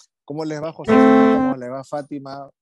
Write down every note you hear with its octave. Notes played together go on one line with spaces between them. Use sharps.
A3 C4